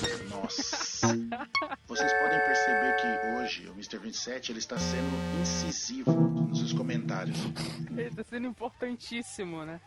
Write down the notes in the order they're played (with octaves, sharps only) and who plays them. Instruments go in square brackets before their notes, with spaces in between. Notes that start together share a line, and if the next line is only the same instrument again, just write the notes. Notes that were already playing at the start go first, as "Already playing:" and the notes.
[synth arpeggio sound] A#6
A#2
C#6
[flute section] A4 C#5 F#5 G6
[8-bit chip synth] E2 F3
[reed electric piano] C3 D#3 E3 A#3 E4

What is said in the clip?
Nossa. Vocês podem perceber que hoje o Mr. 27 ele está sendo incisivo nos seus comentários. Ele tá sendo importantíssimo, né?